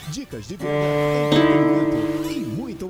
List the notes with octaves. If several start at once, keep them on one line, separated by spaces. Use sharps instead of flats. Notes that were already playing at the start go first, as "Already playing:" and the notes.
D3
D#4 E4